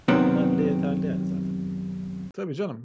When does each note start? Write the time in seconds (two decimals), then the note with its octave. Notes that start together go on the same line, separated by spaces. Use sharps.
0.08 F#2 C3 D#3 B3 C4